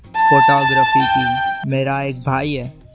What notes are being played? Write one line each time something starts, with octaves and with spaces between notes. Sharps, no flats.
A5
A5
G5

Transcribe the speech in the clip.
फोटोग्राफी की। मेरा एक भाई है,